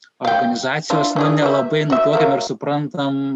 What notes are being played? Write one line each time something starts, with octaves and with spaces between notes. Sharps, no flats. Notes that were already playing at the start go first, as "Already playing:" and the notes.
F5 G5
D4 E4 F4
E3 D4 G#4
G4 B4 E5
F#4 E5
F#3 A#3 E5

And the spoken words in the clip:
organizacijos nu, nelabai nutuokiam ir suprantam,